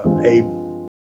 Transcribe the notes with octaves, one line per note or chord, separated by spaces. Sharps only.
G2 F3 G#3 C4